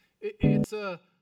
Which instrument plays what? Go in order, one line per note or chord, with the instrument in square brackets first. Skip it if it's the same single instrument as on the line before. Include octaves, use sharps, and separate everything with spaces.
[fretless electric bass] D3 G#3 B3 D4